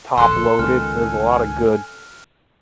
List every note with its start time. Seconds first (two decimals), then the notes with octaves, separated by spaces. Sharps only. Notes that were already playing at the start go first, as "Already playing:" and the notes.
0.18 D1 A#1 A4 C6 E6 F#6
0.59 C#2 D#3 G#5 F6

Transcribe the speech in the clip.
top loaded. There's a lot of good